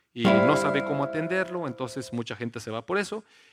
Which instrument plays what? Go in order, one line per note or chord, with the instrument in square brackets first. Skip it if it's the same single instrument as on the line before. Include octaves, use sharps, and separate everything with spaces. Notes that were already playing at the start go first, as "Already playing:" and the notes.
[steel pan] G3 [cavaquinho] E4 F4 F5 [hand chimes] C5 E5